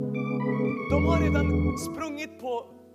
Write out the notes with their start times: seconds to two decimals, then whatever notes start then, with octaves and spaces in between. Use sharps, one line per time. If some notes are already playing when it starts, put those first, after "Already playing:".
Already playing: C#3 G#3 B3
0.15 D6
0.40 B5
0.52 C#6
0.65 D6
0.77 C#6
0.89 E2 D3 G#3 B3